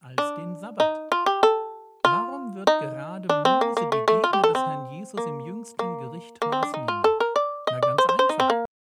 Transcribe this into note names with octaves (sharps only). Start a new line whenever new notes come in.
D4
D#4
F4
G4
A4
F4
D#4
D4
C4
A#3
A#3
A3
A3
F4
G4
A4
C4
A#3
A#3
A#3
C4
D4
D#4
F4
A4
A#4
D5
D#5
D5
C5
C5
C5
D#4
C4
A#3